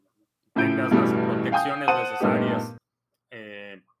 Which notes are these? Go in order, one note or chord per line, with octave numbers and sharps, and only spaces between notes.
A#1 A2 C#3 E4 G6 D7
A1 G2 B2 E3 G3 A3
F5 G5 G#5 D#6 G6
C5 F#5 A5 D#6 D#7
G2 A#2 A3 B3 D#4 G4